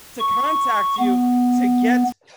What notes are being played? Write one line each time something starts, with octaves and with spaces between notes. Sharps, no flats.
C#6
B3